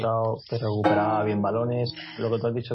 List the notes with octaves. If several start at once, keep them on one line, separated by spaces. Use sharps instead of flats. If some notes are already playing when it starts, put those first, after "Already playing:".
E3 D#4 C5 F#5